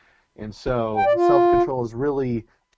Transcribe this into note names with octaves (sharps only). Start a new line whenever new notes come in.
G5
D5
F4